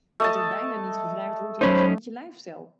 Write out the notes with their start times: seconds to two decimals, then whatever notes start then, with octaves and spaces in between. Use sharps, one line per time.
0.20 A3 D#5 A5
1.61 F#3 C#4 D#4 C5 C#5 B5